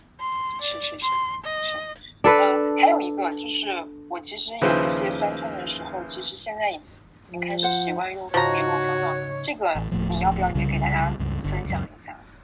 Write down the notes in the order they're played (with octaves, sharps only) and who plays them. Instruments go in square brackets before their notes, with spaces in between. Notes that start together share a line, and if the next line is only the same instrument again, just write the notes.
[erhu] C6
D5
C6
D#5
[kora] D4 A4 B4
[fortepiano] D#2 C#3 F3 E4 B4 C5
[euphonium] F3
[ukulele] C5 F#5
[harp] G#2 C#3 [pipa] F3 A#5 [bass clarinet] F#4 [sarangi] C#5
[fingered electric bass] A1 E3
D1 A2 F3
C2 C#3 G3
C#2 G2
G1 D3
C#2 F#2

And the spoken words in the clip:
是是是是，呃，还有一个就是我其实有一些酸痛的时候，其实现在已经已经开始习惯用比洛芬了。这个你要不要也给大家分享一下？